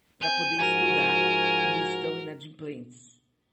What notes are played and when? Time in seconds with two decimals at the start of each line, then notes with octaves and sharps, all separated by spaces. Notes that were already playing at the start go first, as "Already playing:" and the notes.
0.22 C4 G#5 G6 D#7
0.59 G#2 F3 F#4 A#4 G#5